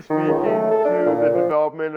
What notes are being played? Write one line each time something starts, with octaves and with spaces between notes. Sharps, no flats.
D#3
C#2
A3
A4
D4
A#2
F3